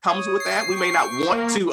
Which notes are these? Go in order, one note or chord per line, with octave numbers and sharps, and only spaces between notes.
C#5 D#6
C7
G5 C#6
A#3